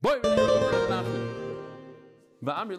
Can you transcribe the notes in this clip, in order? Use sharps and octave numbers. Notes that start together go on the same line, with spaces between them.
A3 D5
A2 C5
D5
C4 C5
F#3 A#4
A#2
A#2 G4
C4
D#3
C4